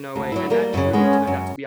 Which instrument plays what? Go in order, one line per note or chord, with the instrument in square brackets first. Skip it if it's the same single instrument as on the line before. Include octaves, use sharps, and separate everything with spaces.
[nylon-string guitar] D2
F#3 B3 E4
G3 A#3 A#4
[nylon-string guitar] F#2 C#3 [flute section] C#4
[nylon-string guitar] G#3 B3
F#2